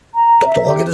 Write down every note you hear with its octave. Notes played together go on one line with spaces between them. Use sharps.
A#5
E5
G4